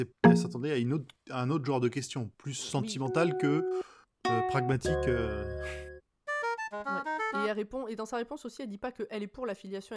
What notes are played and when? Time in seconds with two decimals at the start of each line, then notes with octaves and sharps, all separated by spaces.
0.24 F3 A#3 G#4
3.06 F#4
4.25 F#4
4.85 D2 F#4 C5 D#5 G#6
6.28 D5
6.43 A#4
6.58 A5
6.72 G#3
6.85 C#4
7.05 D#4
7.19 A4
7.33 C#4